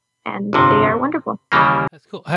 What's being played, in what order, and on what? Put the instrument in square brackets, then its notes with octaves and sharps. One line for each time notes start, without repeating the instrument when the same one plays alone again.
[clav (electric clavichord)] G1 F2 C3
D#2 C#3 E3 G3 A#3